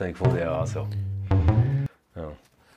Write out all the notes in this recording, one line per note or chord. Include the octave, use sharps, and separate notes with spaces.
C3
G#2
G2
G2
E2
A2
B2
C#3